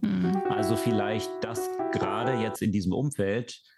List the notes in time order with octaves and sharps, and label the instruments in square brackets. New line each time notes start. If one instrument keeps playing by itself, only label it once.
[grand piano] F#4
G4
F#4
E4
F#4
F#4
E4 G4
F#4 A4
G4 B4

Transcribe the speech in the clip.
Mhm. Also vielleicht das gerade jetzt in diesem Umfeld